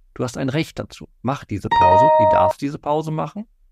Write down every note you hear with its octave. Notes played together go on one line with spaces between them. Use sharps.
A#5
D#5
A#5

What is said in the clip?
du hast ein Recht dazu. Mach diese Pause, du darfst diese Pause machen.